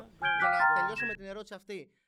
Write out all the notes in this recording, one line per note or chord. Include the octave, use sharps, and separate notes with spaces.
G#5 F6 G6 G#6 D7 G7
F5 G5 D6 F6 F#6 B6
G5 A#5 C6 F6 A6
G#6 A#6 E7